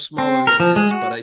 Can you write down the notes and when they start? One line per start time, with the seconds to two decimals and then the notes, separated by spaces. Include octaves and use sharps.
0.18 C4
0.47 A#4
0.60 F3
0.76 G#3
0.91 F#4